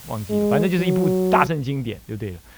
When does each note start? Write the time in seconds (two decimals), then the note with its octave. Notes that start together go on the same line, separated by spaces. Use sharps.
0.30 G#3
0.79 F#3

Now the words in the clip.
忘记了，反正就是一部大圣经典就对了。